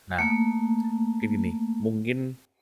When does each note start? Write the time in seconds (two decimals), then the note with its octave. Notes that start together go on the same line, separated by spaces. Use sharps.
0.19 A3 A#3